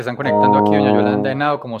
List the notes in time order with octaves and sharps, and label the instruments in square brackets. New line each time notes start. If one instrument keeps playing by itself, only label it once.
[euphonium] G#2 [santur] D#4 A#4 F#5